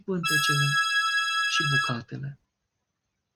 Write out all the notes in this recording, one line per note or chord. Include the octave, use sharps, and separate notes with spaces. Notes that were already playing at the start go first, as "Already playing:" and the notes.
E6 G#6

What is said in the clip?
pântecele și bucatele.